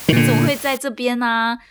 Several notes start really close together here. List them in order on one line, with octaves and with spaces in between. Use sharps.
D#3 A#2 D3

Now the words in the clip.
你怎么会在这边呢？